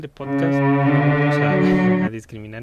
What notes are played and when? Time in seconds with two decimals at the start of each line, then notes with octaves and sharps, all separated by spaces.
0.24 C#3
0.86 D3
1.49 F#3